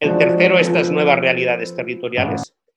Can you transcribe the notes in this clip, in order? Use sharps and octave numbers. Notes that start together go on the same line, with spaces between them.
F3 G#3 D4 F#4 C5 D5
F3 C4 A4 B4
A1